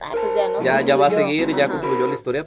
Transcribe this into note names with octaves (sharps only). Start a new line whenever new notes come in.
A#4 C5 A5
A#2 F3 D4 F4
G#2 A#3 C4 C#4
F#3 F5 G#5
G#3 B3 C4 F#4
F#4 A#4 C5 B5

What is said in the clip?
Ah, pues ya, ¿no? ya, ya va a seguir, ya concluyó la historia,